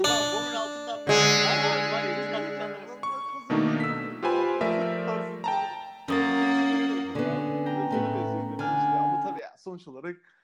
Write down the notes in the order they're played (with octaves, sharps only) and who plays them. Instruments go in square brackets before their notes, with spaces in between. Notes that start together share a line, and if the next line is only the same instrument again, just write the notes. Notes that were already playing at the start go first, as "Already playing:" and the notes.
[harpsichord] D4
[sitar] D3 G#3
[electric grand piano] C#6
B2 D#3 A3 A#3 D4 D#4
E6 B6
F4 G4 B4 C5 G#5 B5
F3 A3 A#4 D5 E5
G5 A5 A#5
[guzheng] F#2 [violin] A#3 F#5 [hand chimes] C#4 D#6 A6
[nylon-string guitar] D3 B3 [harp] C#4
[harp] G5 A#5
[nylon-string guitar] A2 A3 B3
[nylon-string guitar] D3 [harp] G#5 F6